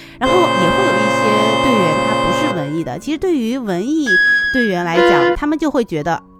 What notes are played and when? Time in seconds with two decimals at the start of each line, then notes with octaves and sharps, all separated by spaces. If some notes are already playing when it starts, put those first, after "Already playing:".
0.24 A#2 C#3 C5 G6
4.07 G#6
4.94 F4 B4